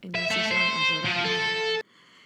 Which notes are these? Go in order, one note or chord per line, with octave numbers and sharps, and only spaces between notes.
E5
A3
C5
F3
A4